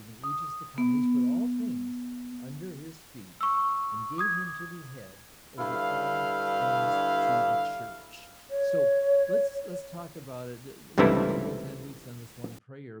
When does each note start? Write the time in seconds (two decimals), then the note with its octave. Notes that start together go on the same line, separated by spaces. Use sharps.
0.24 D#6
0.78 B3
3.41 C#6 E6
4.18 D6 D#6 G#6
5.59 G2 D3 E4 F5
8.50 C#5
10.98 C#2 G2 C3 E3 A3 E4